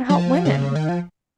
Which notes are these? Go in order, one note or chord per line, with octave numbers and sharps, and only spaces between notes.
F#3
F3
C#3
D#3
F3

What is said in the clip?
help women.